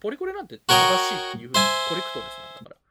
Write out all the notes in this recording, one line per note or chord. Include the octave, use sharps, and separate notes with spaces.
F#4 A#4 C#5 G5 A#5 D#6
C5 E5 G#5